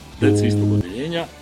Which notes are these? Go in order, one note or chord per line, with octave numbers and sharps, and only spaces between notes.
G#2